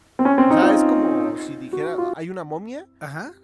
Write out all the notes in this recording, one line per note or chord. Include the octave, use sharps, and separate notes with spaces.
C4
C#4
C4
D#4
F4
F#4
F4